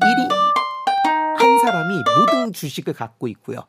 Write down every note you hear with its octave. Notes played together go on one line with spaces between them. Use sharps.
F#5
D5
C6
G5
D#4
A#4
F5
D5
E5